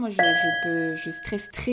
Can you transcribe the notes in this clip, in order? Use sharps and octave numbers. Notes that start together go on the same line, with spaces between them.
F5 G#6 G7